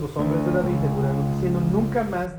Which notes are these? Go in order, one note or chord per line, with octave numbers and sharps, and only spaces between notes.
D2
C#2